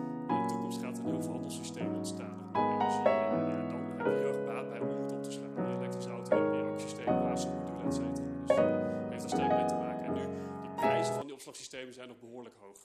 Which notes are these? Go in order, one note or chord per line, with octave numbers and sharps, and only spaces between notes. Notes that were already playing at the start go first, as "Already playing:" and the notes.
Already playing: C#3 E3 B3 A#5
A#2 F#3 C#4 G#5 B5
G#2 E3 B3
G#2 F#3 C#4
G#2 D#3 G#3 B3 G#5 B5
F#5 A#5
C#5 E5
G#2 E3 B3
A#4
C#3 G#3 C#4 B4
C#3 G#3 C#4
B2 F#3 B3
G#2 D#3 G#3 A#4 C#5
E2 C#3 F#3 B3 D#5 F#5
E2 C#3 F#3 C#4
C#5
G#2 D#3 F#3 B3 B4 D#5
F#2 E3 G#3 B3 F#5
G#5
D#5 F#5
F#2 C#3 G#3
A#5
B2 G#3 B3 E5 G#5